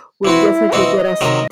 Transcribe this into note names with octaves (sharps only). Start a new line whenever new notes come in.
E3 C4 E4 F#4
E3 C4 F#4 D#5
C3 D#3 F#3